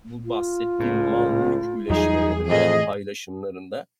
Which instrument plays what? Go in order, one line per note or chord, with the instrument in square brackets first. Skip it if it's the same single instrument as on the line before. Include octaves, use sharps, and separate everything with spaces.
[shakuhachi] F4
[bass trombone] C#2 [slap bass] A2
[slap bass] E2 F#3 G3 [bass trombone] D#4 [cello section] G#4
[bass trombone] F2 [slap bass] A2 E3 [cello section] G#4 D#5